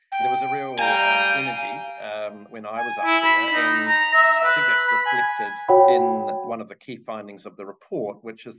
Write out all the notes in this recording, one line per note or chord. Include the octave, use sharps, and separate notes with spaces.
G5
G3 F5 G5 G#5 A#5
G#5
E4
B5
D#4
A#5
E5
B4
B5
G#5
F#4 C#5 F#5 G5 B5